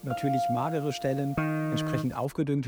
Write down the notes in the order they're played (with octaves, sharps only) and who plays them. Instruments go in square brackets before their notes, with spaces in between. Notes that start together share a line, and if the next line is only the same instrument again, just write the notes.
[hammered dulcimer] F5
[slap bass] D#3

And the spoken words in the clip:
natürlich magere Stellen entsprechend aufgedüngt